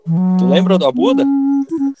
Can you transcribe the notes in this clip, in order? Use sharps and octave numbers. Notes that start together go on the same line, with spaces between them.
E3
F#3
B3
C#4
E4
C#4